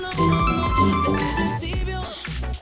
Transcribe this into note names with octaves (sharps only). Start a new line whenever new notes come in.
F#2 E3 G3 C6
D6
B2 F#3 E6
C6
F#2 D3 G3 C6
D6
G2 D3 G3
A5
B5
A2 G3 A5